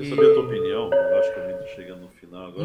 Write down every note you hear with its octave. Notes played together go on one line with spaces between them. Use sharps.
A4
C#5